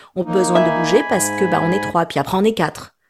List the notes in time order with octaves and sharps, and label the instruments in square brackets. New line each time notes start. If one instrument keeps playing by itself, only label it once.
[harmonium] A#3 D#4
[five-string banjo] E5 [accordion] G#5 B5
[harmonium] G#2